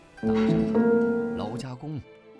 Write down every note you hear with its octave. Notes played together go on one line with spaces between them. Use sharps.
A2
E3
A#3